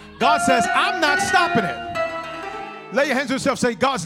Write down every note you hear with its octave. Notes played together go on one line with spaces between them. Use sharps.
F4
F4
F#4
F#4
G4
D#4
F4
E4
E4
D#4
E4
G4
A4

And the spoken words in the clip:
God says, I'm not stopping it. Lay your hands on yourself, say, God's